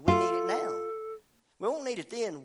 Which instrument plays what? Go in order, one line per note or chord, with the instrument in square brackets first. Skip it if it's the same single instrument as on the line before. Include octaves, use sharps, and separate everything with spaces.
[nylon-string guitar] F4 [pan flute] A4